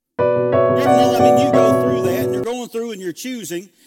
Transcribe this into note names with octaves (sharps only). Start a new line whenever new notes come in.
B2 B4 D5
B2
B2 C#5 E5
B2
B2 D5 F#5
B2
B2 D5 F#5
B2
B2 C#5 E5
B2
B2
B2
B2